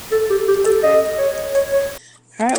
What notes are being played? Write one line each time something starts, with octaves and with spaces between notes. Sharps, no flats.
A4
G4
G4
A4
D#5
C#5
C#5
C#5